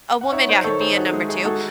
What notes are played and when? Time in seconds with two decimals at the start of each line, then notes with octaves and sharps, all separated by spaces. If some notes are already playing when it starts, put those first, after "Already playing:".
0.21 F#5
0.32 D#4 C#5 E5
0.49 D#4 C5 D#5
0.64 D#3 A4 C#5
0.81 D#4 G#4 C5
0.97 D#4 F#4 A4
1.13 G#3 G#4
1.29 D#4 G#4
1.45 G#3 F#4 A4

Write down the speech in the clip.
A woman Yeah. could be a number two.